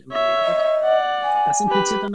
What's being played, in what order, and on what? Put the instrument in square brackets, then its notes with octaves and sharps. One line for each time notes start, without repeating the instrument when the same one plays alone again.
[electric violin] C#5 E5
[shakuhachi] D#5
[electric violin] D5 F#5
[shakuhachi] G#5
[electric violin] G4 B4